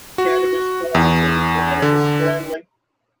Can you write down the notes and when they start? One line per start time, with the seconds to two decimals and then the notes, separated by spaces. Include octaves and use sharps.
0.18 F#4
0.95 E2
1.82 D3